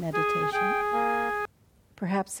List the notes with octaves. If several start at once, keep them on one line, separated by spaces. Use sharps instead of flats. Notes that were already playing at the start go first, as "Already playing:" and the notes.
G#4 G#5
G#4 G5
A#3 G#5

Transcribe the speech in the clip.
meditation. Perhaps